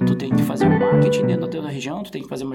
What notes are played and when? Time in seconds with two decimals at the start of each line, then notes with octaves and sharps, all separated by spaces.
0.01 B2 F#3 B3
0.31 E2 B2 A3 D4
0.60 G2 E3 G3 B3 D4 G4
0.71 A4
0.81 B4
0.91 D2 D3 A3 D4
1.23 B2 F#3